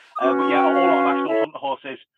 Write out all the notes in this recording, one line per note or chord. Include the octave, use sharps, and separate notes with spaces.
D#6
C#4 F#4 B4 D6
C#6
G5
F5
E4 A4 C#5 E5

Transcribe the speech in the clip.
Uh, but yeah, all our national hunt horses